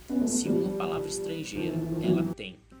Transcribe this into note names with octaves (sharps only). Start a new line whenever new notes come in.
B3 C#4
A3 B3
F3 G3
D#3 F3
E3
E3
D#3 F3
E3 F#3